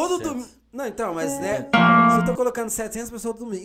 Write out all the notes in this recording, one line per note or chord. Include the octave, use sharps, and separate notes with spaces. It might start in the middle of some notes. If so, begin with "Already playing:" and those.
C#4
F3 A3 A#3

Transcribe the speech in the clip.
700. domingo. Não, então, mas né? Cara. Se eu tô colocando 700 pessoas todo domingo.